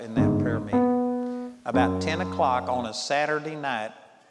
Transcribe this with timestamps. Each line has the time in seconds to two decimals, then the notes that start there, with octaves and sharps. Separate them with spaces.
0.17 G1 G#2
0.73 B3
1.74 F#2